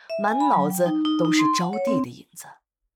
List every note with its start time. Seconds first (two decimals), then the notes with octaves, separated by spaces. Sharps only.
0.10 E5
0.28 G#5
0.40 B5
0.53 F#3
0.70 G5
0.86 D#4
1.05 D#4
1.25 D#4
1.39 C6
1.60 F#5
1.73 C#5
1.87 C4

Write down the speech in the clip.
满脑子都是招娣的影子。